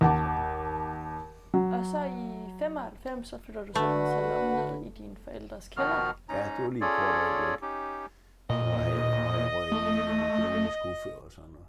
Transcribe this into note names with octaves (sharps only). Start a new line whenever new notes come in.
D#2 F#5 A5 D6
F#3
D3 A3 F#4 B4
B2 D#3 F3 F#4 F6
G#2 C#4 D#4 A#5
C#4 F4 G#4 A4 C#5 D5
C#4 D#4 G4
A#2 D#5
A3